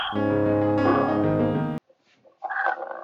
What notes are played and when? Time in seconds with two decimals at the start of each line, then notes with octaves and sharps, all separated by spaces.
0.15 G#2 C#4
0.30 C#3
0.46 G#3
0.61 G#4
0.78 C#4
0.93 C#3
1.08 G#2 D#4
1.24 D#3
1.39 A#3
1.55 D#3